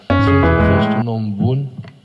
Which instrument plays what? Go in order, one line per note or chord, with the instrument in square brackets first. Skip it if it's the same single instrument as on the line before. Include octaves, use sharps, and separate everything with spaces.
[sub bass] F#2 [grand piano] C#4
[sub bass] G#2
[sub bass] F#2 [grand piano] G#4
[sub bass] E2 [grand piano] E3
[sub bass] E2 [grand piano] G#3
[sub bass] F#2
[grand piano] A2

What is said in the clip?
Sfântul a fost un om bun,